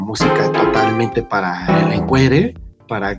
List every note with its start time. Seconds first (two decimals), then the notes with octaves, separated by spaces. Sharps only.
0.20 D#3 F3 C4 G#4 A4 C5
0.54 C4 E4 F4 G#4 A4
0.75 C4 G4 G5 D7
1.68 D3 E3 G3 C4 F#4
1.96 E2